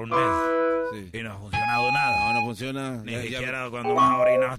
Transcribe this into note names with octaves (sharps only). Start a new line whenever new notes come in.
E4 B4 C6 D6
G#5
G#4 G5
C4 E5 C#6
D#5
C5